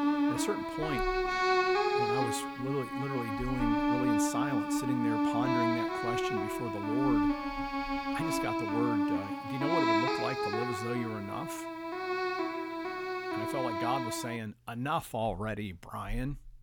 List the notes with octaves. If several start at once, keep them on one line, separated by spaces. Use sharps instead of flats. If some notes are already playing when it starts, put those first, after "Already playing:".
Already playing: D4
E4
F#4
F#4
G#4
C#4
C#4
D4
D4
D4
E4
F#4
E4
D4
C#4
E4
D4
C#4
E4
G#4
F#4
E4
F#4
E4
F#4
E4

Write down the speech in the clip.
at a certain point, when I was literally literally doing really in silence, sitting there pondering that question before the Lord, I just got the word. Uh, do you know what it would look like to live as though you were enough? And I felt like God was saying, Enough already, Brian.